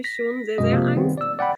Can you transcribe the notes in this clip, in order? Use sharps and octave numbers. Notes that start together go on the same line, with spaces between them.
A#6 B6
F#2 B2 G#3 D#5
C3 F3 A#3
D#3 G3 B3 C4
D5 E6
D5 F#5 G5 B5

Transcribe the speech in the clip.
ich schon sehr, sehr Angst.